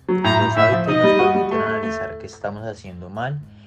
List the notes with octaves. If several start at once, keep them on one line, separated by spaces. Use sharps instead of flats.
F#3
A2 A#5
A2
A2 E5
F3
D#4 D#5
G3
F#4
G3
A3
A3
A3